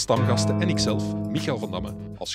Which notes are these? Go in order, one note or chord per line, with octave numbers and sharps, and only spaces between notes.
G#2 E3